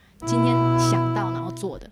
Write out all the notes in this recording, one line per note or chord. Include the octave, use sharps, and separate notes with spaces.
B2 E4